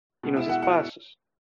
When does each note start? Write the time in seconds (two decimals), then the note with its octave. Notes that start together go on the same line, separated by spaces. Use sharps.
0.23 B2 G#3 B3
0.36 E4 E5
0.49 F#4 F#5
0.62 F#4 F#5